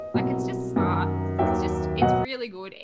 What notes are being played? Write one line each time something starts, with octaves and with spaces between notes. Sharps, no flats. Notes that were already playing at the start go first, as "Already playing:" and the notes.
Already playing: D#5
C2 B2 F#3
F#2 D#3 F#3
D#2 D#3 F#3 E5 G5
B2 F#3 D#5 F#5